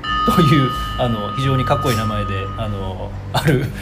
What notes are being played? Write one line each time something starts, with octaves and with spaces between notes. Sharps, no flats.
D#6 E6 A6 F#7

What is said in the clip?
というあの非常にかっこいい名前であのある